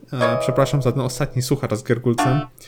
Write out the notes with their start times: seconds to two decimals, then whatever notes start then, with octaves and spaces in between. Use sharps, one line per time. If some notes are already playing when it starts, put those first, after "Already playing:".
0.21 E3 C#5 D#5
2.18 A3 D4 F4 F#4